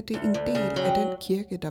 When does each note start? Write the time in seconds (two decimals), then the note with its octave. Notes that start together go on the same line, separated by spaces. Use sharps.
0.13 D2 F#5
0.34 D2
0.55 C#3
0.74 F#3 G#5
0.82 G5